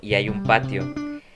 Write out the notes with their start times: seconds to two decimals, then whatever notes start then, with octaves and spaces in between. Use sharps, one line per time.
0.11 C3
0.28 G3
0.45 C3
0.63 C3
0.80 D4
0.96 D4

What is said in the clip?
y hay un patio.